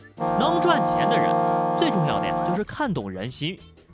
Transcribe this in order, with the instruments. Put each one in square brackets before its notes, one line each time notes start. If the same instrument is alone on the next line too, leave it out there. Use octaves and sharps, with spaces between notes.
[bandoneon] D#3 F3 A#3